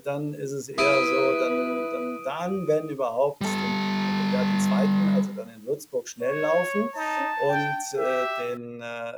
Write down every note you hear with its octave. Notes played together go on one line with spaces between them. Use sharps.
E4 B4 D#6 D7 D#7
G3 A4
C#5
D#4 A5
G5
G4 E5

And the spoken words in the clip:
dann ist es eher so, dann, dann, dann wenn überhaupt, den, ja, den zweiten, also dann in Würzburg schnell laufen und, äh, den,